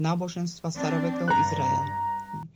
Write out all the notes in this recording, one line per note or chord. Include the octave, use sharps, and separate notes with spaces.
C4 D4
G2 A#5 F#6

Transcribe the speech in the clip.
náboženstva starovekého Izraela